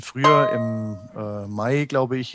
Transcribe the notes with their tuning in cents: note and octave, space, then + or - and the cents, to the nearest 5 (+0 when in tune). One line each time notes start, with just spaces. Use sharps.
D#5 +15 C6 +0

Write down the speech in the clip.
früher, im äh, Mai, glaube ich.